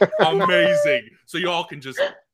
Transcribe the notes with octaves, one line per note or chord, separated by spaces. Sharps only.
D#5
G5
G4
C6
D5